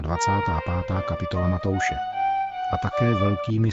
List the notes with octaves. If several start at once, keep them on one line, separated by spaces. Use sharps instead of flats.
A#4
C5
D5
D#5
F#5
G5
F#5
D5